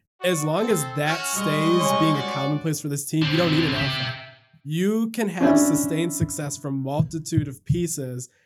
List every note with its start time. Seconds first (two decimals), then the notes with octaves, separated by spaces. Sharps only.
0.21 F#4 D5
0.56 C4 A4
1.05 C#4 F#4 F6
1.35 G3 G#3 D#5 C#6
1.79 C#5 G#5 C6
2.14 F#4 D5
3.22 D3 C4
3.77 G4 E5
5.40 C#4 D4 E4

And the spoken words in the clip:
as long as that stays being a commonplace for this team you don't need an alpha. You can have sustained success from multitude of pieces